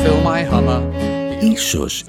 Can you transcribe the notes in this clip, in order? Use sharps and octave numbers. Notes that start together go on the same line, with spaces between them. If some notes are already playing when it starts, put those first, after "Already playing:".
Already playing: C#4
C#4
C#4